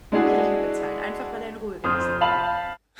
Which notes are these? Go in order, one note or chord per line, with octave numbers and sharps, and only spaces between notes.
G#3 D4 E4 F#4 G#4
F2 C4 D#6 F6 G6
F5 A5 B5 F6 F#7